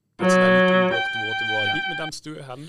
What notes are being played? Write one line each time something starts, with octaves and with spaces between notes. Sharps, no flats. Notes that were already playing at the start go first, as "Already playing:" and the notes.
F#3
G5